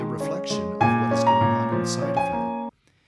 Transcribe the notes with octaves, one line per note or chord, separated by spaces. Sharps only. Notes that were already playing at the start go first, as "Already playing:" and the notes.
Already playing: D#3 G#3
C#4
G#3
A#2 G#5
C#4
A#5
A#2
F3
C#4
G#5
A#3